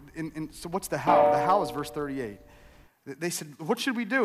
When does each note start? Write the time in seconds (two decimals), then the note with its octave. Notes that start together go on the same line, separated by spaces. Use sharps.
1.07 D4 A#4 D5 F#5 A#5